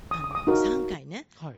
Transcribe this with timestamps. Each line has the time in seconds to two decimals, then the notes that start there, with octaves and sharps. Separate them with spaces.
0.11 D#6
0.24 D#6
0.31 D6
0.35 D#6
0.47 D#4 F#4 A#4